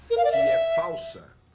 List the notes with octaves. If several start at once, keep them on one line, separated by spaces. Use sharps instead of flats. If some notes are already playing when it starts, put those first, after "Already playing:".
A#4
F5
D5
E5